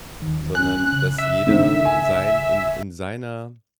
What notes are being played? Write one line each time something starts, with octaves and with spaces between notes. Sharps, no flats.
D#2 D#3
C#4 G#5 F#6
C#3
E5
D3 D#3
G#5